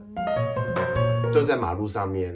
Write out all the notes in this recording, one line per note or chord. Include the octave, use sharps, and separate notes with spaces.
F#2 F5
D#5
A#2 C#5
A#2 C5
F2
F#2 C5
A#2 C#5
A#4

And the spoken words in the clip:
嗯，死很多人都在马路上面。